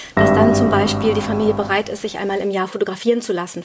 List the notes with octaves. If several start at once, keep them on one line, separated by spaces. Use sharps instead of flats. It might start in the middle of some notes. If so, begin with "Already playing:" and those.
G#1 G2 G3 E5 A#6